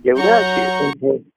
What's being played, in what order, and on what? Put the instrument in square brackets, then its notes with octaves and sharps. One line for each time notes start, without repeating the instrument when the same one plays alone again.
[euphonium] F#3 [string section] F#4 A#5 C#6 [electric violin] F#5 G6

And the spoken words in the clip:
जेवढं असेल हो